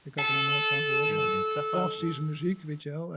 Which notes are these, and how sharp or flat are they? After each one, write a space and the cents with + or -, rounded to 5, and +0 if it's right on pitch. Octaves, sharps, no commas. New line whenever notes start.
A4 -20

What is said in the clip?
Ik had er nog nooit van gehoord. Ja. Fantastische muziek, weet je wel.